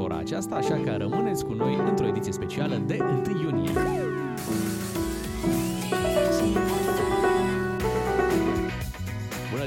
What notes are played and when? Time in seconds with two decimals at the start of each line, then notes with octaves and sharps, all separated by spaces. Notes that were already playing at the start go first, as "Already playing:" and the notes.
Already playing: A2 E3 G3 G4
0.56 G4
0.65 C#3 E3 G3 A4
1.12 G4
1.60 C#3 E3 G3 A4
1.79 F#4
1.85 G4
2.09 F#4
2.56 C#3 E3 G3
3.00 F#4
3.04 G4
3.52 C#3 E3 G3 E4
3.76 F#4
4.48 A2 E3 G3
4.95 E4
5.43 B2 F#3 E4
5.92 F#4
6.04 E5
6.16 D5
6.27 E4
6.40 A2 G3
6.56 F#4
6.72 G4
6.88 F#4
7.00 F#4
7.11 G4
7.24 F#4
7.36 B2 G3
7.84 A4
7.95 A4
8.07 G4
8.19 F#4
8.31 A2 F#3 E4
8.48 F#4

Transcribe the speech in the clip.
ora aceasta, așa că rămâneți cu noi într-o ediție specială de 1 iunie. Bună